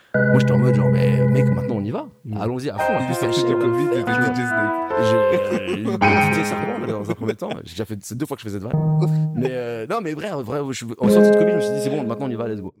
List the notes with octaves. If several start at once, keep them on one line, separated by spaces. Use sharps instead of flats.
C3 G#3 B4
C5 D#5 G5 A#5
F4
B3
E4
A4 C5
G#2 G5 C#7 D#7
D#3
G#3 C5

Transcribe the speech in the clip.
Moi, j'étais en mode genre, mais mec, maintenant on y va. Allons-y à fond, on va plus cacher. du on va Covid, faire. DJ Snake. Je, euh, DJ Serpent dans un premier temps. J'ai déjà fait c'est deux fois que je faisais cette vanne. Mais euh, non, mais vrai, vrai, je, en sortie de Covid, je me suis dit c'est bon, maintenant on y va, let's go.